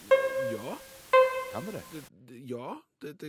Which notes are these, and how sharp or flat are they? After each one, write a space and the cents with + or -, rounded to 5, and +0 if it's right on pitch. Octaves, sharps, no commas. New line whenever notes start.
C5 +45
C5 -15